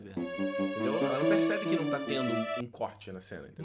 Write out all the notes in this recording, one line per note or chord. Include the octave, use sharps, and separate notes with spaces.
F2 C#5
G2
G2
A2 D5
C#3
E3
D5
E3
D3
C#3
A#2 E5
A2